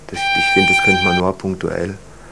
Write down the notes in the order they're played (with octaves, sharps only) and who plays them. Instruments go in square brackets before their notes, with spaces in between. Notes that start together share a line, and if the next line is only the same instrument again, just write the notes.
[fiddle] G5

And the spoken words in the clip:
Das, ich finde, das könnte man nur punktuell,